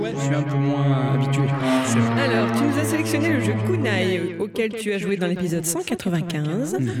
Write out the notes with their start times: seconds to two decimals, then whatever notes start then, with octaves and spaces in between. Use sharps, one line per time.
0.15 C#3
0.43 C#3
1.59 C3
1.87 A#2
2.73 A2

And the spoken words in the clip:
je suis un peu moins habitué. C'est vrai. Alors, tu nous as sélectionné le jeu Kunai, auquel tu as joué dans l'épisode 195,